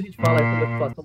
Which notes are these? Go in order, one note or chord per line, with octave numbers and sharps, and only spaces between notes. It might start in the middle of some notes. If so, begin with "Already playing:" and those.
A#2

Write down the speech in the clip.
gente fala sobre a situação